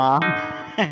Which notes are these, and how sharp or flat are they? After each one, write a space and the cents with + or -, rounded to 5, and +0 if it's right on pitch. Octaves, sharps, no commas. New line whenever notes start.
D3 +0 D#4 +0